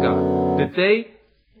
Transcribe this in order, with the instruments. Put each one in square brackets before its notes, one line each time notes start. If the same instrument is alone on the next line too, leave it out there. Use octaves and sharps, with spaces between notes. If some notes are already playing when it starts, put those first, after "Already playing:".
Already playing: [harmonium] F#2 D3 F#3 B3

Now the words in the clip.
God? Did they,